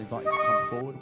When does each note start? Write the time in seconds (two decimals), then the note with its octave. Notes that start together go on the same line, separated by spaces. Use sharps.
0.25 D#5
0.31 C#6
0.38 D#5